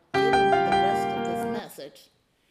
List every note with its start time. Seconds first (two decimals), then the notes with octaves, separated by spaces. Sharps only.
0.14 C#3 G4 G5
0.33 G4 G5
0.40 G3
0.52 F4 F5
0.66 G3
0.72 G4 G5
0.91 A#3
1.17 A#3
1.42 A#3